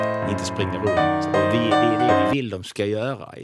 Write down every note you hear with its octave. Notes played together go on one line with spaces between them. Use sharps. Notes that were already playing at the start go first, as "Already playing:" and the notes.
Already playing: A2 C5 D#5
F#2
F#2
D#5
D#3 D5 F#5
D#3 C5 D#5
D#3 D5 F#5
F#5
F#2 C5 D#5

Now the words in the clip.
inte springa runt. Och det, det är det vi vill de ska göra.